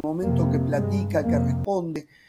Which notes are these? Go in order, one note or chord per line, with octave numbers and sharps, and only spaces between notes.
F2 C3 A#3
G2 G#3
F2 C3 A#3